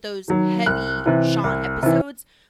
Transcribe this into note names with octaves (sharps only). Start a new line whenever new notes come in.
D#3 F#3
C2 F#6
C3 E3
C2
C3 E3